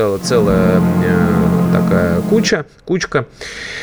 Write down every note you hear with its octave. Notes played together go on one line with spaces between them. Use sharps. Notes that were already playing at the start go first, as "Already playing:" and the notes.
C3 D#3 F3 F#3 G#3 A3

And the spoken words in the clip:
целая э, такая куча, кучка